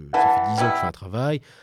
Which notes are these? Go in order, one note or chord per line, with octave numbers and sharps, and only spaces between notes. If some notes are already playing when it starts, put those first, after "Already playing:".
E3 F#5 A5
G3 B3 E4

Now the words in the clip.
ça fait 10 ans que je fais un travail,